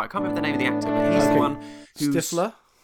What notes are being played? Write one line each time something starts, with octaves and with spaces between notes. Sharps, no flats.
A2 E3 B3 D4
A2 A3 D4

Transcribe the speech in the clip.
I can't remember the name of the actor, but he's Okay, the one who's Stifler.